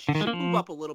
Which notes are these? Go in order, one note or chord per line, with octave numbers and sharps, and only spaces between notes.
D3
D#3
G#3
A#3
F3